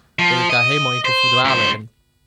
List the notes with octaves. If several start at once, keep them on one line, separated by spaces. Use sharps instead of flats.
F3
D#5
C5
C#2 C5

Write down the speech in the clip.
Dat ik daar helemaal in kon verdwalen. En